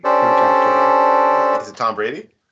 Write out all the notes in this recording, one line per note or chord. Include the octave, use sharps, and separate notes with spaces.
C#4 D4 G4 A4 C5 D5